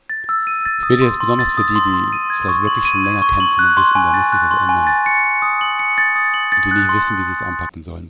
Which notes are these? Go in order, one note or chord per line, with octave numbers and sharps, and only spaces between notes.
A6
E6
D#7
A6
D#6
C6
C6
A6
D#6
C6
C6
D#7
G#6
C#6
F#7
D#7
G#6
C#6
F#7
F#6
C6
G#5
A6
F#6
C6
G#5
A6
C#7
A6
D#6
F#7
C#7
A6
D#6
F#7
A6
F#6
C6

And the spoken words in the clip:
Ich bete jetzt besonders für die, die vielleicht wirklich schon länger kämpfen und wissen, da muss sich was ändern. Und die nicht wissen, wie sie es anpacken sollen.